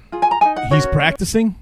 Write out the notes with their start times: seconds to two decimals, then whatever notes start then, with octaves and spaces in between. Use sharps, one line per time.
0.12 F4 G#4
0.22 G#5
0.31 A#5
0.41 G#4 G#5
0.45 D#4
0.56 F#5
0.71 C#4 F#4 A#4 C#5
1.00 C#4